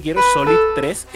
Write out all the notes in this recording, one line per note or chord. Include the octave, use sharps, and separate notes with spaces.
B4
A4